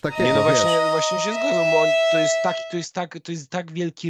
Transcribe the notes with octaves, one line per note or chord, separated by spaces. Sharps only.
D#5 A#5
E5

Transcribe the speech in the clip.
takiego, Nie, no wiesz. właśnie, właśnie się zgodzą, bo to jest, tak, to, jest tak, to jest tak wielki